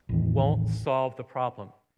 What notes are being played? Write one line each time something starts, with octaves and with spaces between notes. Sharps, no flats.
A1 E2 D#3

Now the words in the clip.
won't solve the problem.